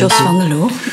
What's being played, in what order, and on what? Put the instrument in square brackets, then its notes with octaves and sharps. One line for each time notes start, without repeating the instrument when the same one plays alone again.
[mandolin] A3 A#5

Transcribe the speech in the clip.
Jos van der Loo.